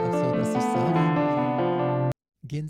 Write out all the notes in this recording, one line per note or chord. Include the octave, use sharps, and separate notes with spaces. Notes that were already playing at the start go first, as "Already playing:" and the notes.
Already playing: F3 A4
D4
A3
B3
F3
E3
D3
C3 D4
B3
F3
D4